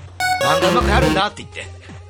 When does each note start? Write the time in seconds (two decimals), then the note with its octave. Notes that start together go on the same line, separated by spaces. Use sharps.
0.20 F#5
0.41 C#5
0.62 F3
0.81 C#2
1.02 D#3